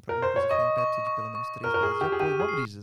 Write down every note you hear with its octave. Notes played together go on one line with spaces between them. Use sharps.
A#4
C5
C#5
D#5 C#6
C#6
C#6
C#6
A#4 F6
A#4
G#4
F6
G4
G#4
G4 D#7
G#4
C7